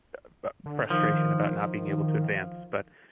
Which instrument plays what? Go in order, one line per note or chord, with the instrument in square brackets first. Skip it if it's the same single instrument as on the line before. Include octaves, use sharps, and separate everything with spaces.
[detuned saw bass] D3
[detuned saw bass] D#3 [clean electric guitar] F3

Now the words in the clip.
frustration about not being able to advance. But